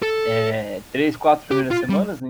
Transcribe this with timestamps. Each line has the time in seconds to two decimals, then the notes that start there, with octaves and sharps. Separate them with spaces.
0.02 A4
1.51 G4
1.71 F4
1.89 G3